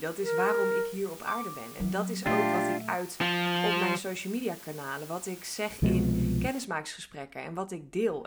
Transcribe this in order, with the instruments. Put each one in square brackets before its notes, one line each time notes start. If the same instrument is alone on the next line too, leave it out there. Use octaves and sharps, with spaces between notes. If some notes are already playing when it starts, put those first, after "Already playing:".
[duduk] A#4
[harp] D6
[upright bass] F#3 C4
[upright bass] A#2 F#3 [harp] A3 [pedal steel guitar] D4 F4 [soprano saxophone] G4
[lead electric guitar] F3
[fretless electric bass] C2 B2 F3 G#3